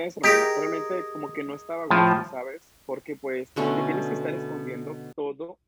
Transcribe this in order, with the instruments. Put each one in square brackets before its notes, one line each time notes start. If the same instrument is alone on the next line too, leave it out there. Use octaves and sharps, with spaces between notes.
[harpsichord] D#4 G#4 A#4 [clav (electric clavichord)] G4
[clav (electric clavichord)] A2 F3
[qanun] B2 D3 A3 C#4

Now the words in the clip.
de eso, hermana. Realmente como que no estaba a gusto, ¿sabes? Porque pues te tienes que estar escondiendo todo